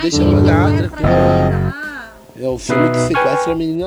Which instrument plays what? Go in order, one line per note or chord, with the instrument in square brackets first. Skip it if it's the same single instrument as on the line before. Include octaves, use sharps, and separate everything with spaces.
[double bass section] E2 G2 A#2 [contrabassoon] D3
[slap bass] F#1 F#2 [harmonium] F3 C4 D#5
[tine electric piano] B2 D#4 B4 E5 D#6 C7
B4 G5 G#5 C#6 F6